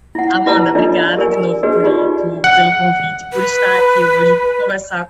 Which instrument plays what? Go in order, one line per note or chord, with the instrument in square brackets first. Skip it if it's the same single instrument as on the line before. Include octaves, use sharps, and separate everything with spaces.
[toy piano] E4 F#5
E4 G4 B4 D5 A5 A#5
D4 D#4 F4 A4 D5 D#5
G4 A#4 D5 G#5
D4 F#4 G#4 B4 D5 D#5
D#4 F4 G4 D5
[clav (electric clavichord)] F#5
[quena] B4